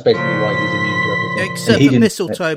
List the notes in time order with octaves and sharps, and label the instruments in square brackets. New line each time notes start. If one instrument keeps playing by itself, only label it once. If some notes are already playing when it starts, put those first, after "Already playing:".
[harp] A#2 C#3 F3 [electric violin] C6 B6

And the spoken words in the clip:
basically why he's immune to everything. except for mistletoe